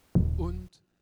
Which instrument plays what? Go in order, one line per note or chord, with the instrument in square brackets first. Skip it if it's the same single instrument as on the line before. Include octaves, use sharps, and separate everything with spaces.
[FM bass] D#1